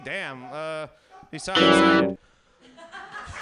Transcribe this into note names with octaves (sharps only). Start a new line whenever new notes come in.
F#2 E3 G3